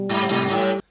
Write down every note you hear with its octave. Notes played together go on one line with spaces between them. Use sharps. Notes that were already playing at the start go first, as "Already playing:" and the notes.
Already playing: G3
G#2
G#2
A2